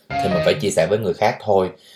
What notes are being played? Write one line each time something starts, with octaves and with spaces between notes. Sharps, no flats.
C#3 F5
D#3 D#5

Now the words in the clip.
Thì mình phải chia sẻ với người khác thôi.